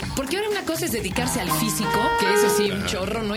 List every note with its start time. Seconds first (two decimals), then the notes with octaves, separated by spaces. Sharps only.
1.16 E2
1.48 D#3 C6
1.83 A#4
2.25 G#4 F#6 G6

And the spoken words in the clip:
porque ahora una cosa es dedicarse al físico, que eso sí, un chorro, ¿no?